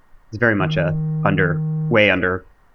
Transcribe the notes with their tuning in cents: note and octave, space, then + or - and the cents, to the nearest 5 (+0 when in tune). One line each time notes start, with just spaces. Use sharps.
D#3 +5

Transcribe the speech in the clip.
it's very much a under way under